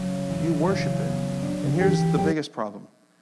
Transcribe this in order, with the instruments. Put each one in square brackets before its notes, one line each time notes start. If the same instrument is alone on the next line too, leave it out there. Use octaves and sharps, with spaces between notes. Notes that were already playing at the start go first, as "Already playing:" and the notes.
Already playing: [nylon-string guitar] C#3 C#4 [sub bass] F#3
[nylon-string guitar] E3
C#3
B3
D4
[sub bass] C#3
D3
[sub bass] E3 [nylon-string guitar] G4
[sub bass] F#3 [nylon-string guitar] G4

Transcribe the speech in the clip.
you worship it. And here's the biggest problem